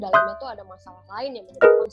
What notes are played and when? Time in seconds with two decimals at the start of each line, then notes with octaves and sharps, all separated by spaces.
0.13 E5 C6 D#6 F#6 G6
1.61 G#4 A#4 B4 D#5 F6